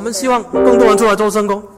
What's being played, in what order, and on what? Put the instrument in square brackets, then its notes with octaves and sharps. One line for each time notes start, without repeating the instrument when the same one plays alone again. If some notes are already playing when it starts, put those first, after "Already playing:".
[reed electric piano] C4 A#4 D5 [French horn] G4